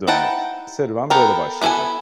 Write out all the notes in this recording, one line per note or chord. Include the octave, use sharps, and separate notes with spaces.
D#4 E4 F#5 G5 A5
B3 A4 A#4 G5
B3 E4 G#4 A4 G#5